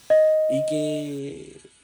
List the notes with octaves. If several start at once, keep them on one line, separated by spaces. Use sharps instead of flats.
D#5